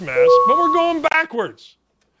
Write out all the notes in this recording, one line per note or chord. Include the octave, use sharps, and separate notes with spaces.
B4
C#6
C#6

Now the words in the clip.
mess, but we're going backwards.